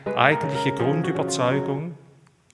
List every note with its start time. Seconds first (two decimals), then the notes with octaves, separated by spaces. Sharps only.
0.06 G#3 B4
0.31 A#4
0.43 C#3
0.55 A#4
0.79 F3 G#4
1.04 F#4
1.15 C#3
1.28 F4
1.51 F#3